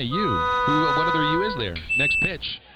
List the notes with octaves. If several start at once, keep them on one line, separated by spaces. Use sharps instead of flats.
B4 D#6
E7